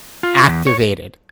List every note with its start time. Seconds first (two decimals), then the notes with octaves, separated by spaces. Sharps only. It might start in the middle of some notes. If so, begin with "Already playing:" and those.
0.23 F4
0.47 E2
0.67 C#5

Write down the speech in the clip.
activated.